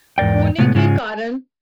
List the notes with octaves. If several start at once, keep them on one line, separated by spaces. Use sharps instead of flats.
E2 G#2 A#4 D5 G5
A2 C3 G#3 B3
G#2 C#3 G#3 F4 G#5